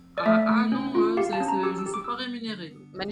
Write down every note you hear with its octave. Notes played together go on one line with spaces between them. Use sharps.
D5
A3 E5
A3
C#4
F4
G4 F5
A5
C#4
A#5
G4 E6
E6
G4
D6
E6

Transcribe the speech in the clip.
ah, ah non, euh, je ne suis pas rémunéré.